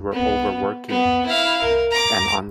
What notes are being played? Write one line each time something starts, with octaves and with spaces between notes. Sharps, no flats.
B3
B3
E4 F5
A#4
A#5 D6